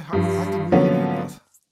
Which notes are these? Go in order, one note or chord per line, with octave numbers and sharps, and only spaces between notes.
G2 F3
D3 F3 F#3 A#3 B3 C#4